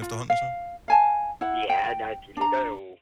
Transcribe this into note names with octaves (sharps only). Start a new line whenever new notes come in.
F4
F5
F5 G#5 A5
E4 F#5
G5
D4 A#5